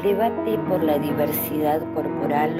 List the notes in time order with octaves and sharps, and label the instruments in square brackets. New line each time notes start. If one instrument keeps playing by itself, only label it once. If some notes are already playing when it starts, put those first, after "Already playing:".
Already playing: [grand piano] F#2
[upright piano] A#3
G#4
E4
[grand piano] G#2 [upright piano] D#3
[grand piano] F#2 [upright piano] D#3
[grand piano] G#2 [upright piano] A#3
[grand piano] G#2 [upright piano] D#3
[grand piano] F#2 A#2 [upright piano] B3
[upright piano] E3
E4
E3
E4
E4
E4
[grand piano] F#3
[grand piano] E3 [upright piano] B3
[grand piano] D#3
[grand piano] A#2 C#3 [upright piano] A#3
[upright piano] E4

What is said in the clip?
debate por la diversidad corporal